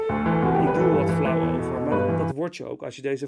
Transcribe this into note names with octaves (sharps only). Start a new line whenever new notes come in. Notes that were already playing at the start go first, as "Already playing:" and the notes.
Already playing: A4
D2
E3
C2 F#4
C2 G4
B4
E3 A4
G2
E3
E3
E2
B2
B2
G2 B4
E3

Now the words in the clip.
Ik doe er wat flauw over, maar dat, dat word je ook als je deze